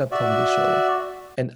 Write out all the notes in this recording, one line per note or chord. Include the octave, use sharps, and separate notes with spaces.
F#4 D5 E5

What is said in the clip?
up comedy show. And